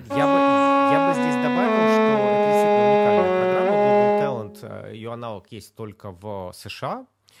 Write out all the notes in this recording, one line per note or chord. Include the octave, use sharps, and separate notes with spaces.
C#4
B3
A3
G#3
F#3
G#3